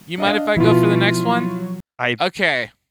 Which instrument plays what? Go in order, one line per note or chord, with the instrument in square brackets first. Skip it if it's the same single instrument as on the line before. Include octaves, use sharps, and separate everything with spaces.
[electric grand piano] D4 D#5 F5
[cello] B2 [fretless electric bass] F3 [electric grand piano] E4 F4
[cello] F#3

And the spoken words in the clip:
You mind Yeah. if I go for the next one? I Okay,